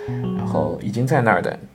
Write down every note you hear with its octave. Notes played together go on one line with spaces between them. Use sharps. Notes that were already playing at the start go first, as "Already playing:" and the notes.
Already playing: G#4
B2
F#3
A2
B3